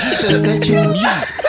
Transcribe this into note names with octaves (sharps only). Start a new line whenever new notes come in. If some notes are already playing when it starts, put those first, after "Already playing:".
D#3 G#3 D#4 G#4
D#3 G#3 D#4 G#4